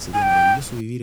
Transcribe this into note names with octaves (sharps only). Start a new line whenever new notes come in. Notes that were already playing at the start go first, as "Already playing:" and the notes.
G#5
G5